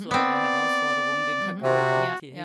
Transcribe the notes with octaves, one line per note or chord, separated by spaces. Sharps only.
B3 C4 D5
C3 F#4